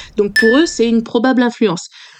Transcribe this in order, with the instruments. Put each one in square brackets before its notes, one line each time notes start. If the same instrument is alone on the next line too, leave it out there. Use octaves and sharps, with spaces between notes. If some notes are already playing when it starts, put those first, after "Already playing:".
[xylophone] A6